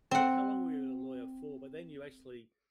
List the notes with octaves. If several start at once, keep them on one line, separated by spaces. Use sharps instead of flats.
C4 F#5